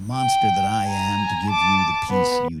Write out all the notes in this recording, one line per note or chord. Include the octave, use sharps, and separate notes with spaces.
G5
G#5 A#5
A5 D6
B3